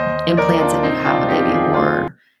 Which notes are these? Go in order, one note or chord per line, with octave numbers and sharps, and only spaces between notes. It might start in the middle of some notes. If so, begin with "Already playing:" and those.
Already playing: D#2 C5 D#5
D#2
D#2 A#4 D5
D#2 D4 F4
C3 C4 D#4
D#3 D4 F4
F2 D#4 G4
D#3 F4 G#4
D3 F4 G#4